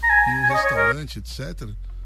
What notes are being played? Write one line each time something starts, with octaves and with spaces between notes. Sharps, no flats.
A#5
G#5
G#5
C#5
D#5
C#5
A#4